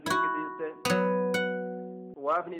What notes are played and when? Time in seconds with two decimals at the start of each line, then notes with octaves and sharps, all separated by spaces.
0.06 E4 F#4
0.85 F#3 B3
1.34 F#5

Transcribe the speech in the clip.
دنكسيست وافني